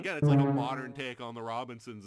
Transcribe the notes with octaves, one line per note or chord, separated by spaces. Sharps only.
D3
C#3